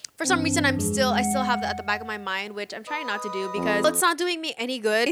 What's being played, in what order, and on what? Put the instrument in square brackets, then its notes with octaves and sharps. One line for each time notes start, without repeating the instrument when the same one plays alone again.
[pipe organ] G2 E3 D4 [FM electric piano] C4
[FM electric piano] F2 G#3
[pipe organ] F#5
[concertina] B4 D#5 D#6
[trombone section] F2